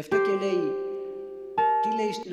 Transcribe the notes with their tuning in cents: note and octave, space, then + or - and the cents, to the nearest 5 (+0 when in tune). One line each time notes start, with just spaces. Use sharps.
G4 +0 C5 +0
A#4 +0 A5 -30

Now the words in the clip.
αυτό και λέει τι λέει στην